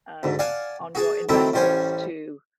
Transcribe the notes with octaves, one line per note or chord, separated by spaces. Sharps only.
D2 G#2
D5 F5 F#5 G#5 A5
F#4 G#4 A5
D#3 F#3 A3 C4 E4
A1 G3 C#4 C5 F#5 G#5